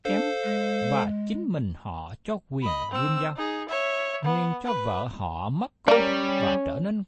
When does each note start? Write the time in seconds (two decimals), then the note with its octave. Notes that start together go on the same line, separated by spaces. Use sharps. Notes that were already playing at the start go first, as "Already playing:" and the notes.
0.05 D4 A4 C5 F5
0.44 G#3
2.62 D#5 B5
2.92 C4 E6
3.36 D#4 G#4
3.69 C#5 E5
4.25 B3
4.65 B4
5.88 G3 C#4 A#4 D5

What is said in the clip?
kém, và chính mình họ cho quyền gươm dao. Nguyên cho vợ họ mất con và trở nên